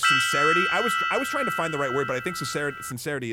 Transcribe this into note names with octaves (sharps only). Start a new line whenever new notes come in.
E6 F6 G6 B6 E7 F#7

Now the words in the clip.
sincerity. I was I was trying to find the right word, but I think sincerity sincerity